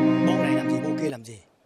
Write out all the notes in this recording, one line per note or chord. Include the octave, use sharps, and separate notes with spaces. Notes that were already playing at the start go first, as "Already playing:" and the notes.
Already playing: C3 F#3 C4 D#4